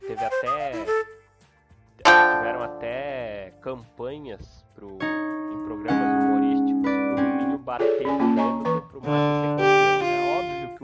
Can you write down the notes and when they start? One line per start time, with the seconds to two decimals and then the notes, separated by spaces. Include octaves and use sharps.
0.02 G4
0.16 G5
0.31 C5
0.46 D#6
0.59 F5
0.72 E4
0.86 A4
2.05 D3 F3 G5
5.00 D#4 C#5
5.88 G#3 C#4 F#5
6.84 B4 D5
7.17 C4 C#4 F#4
7.79 F4 G#4 A4 C#5 D5
8.05 C#4 D5 G#5
8.20 A#3 C#4 F4 A5
8.37 C#5 D#5 G#5 A#5 C#6
8.65 E3 B4 A#5 C#6
9.05 D3
9.60 G4
10.04 F4